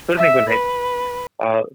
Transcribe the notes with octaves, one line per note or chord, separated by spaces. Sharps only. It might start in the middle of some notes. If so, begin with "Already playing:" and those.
E5
B4